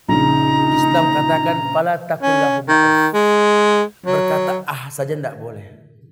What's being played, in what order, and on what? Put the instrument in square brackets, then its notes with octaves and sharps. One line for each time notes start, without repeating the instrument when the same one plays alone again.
[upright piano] A#1 C#3 [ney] D#4 [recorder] A#5
[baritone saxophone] C#4
D#3
G#3
F#3